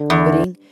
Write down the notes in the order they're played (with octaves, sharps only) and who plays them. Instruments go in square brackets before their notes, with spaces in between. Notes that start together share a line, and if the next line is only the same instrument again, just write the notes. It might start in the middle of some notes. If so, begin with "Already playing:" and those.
Already playing: [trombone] D3
[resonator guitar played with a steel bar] E2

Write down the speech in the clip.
Porém,